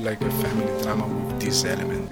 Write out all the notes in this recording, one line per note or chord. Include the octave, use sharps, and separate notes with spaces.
C3 A3
G3 A3
G3 A3 C4
G3
C3 A3
C3
G3 B3
C3
C3 A3
G3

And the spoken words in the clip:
like a family drama with this element